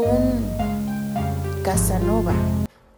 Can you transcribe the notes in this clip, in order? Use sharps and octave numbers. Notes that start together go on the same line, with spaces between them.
G#1 G2 G3 A#3 D#5
C#2 C#3 G#3 F5
G5
F2 C#3 G3 F5
G4
G#1 G#2 F3
F4
F2 C3 F3 G#3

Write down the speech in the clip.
un Casanova